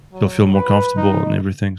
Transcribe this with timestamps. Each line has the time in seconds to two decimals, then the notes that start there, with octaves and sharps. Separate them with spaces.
0.13 F#3
0.54 B4
0.97 D#4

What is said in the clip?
he'll feel more comfortable and everything.